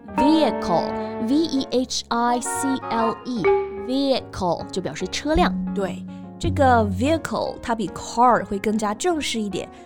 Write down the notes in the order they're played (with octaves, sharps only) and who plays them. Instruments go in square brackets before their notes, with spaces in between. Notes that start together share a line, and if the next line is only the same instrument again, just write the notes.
[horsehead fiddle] A3 [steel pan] D4 [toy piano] A#5
[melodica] D#4
F#4 A#4
F#3 C#4 D#6
B3 F4 A#5 D#6
[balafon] G4 G#5
[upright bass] F#3
F#2